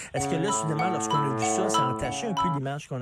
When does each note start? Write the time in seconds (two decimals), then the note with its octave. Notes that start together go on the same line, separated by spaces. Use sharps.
0.17 C#3 F#5
0.48 A2 B5 E6
0.79 F#5
1.11 B5 E6
1.42 F#5
1.74 B5 E6
2.05 C#3 F#5
2.37 B5 E6